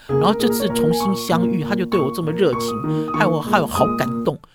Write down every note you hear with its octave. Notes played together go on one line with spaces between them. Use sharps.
C#3 A#3 G#4
A#4
A#2 A#3 G#4
A#4
C#5
A#2 A#3 A#4
A#4
G#5
A#2 A#3 C#6
A#2 A#3
A#2 A#3
A#2 A#3 C#6
A#2 A#3
A#2 A#3 C#6
D#6
D#3 A#3
D#6
D#3 A#3 C#6
A#2 G#3
A#2 G#3 D#6
A#2 A#3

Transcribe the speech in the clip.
然后这次重新相遇，他就对我这么热情，害我还有好感动。